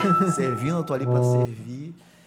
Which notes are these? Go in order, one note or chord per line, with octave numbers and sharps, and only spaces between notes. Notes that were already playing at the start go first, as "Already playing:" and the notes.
Already playing: E6
B2